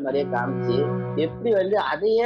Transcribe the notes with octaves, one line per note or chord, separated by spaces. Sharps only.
B2 F#3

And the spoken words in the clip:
மாதிரியே காமிச்சு எப்படி வந்து அதையே